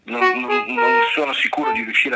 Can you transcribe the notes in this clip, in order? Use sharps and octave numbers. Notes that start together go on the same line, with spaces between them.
F#4
G#4
A#4
A4